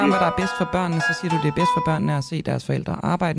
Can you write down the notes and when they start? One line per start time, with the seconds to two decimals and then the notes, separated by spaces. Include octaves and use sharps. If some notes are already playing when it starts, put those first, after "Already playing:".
Already playing: B3 F#4
0.11 D5 F#5
0.41 F5 G#5
0.92 F#5
1.00 F5 G#5
1.30 A4
1.60 B4